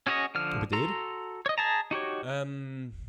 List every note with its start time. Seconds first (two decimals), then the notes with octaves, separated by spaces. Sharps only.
0.07 C#4 F#4 G#4 C#5 D#5
0.35 D3 F3 F6
0.73 F#4 A4 A#5 C6
1.46 C#5 D#5
1.58 G#4 A5 A#5
1.91 D#4 F#4 G4 C#5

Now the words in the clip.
Und bei dir? Ähm,